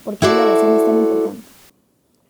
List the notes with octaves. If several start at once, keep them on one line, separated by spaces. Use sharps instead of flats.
E4 F#4 A4 C5 D5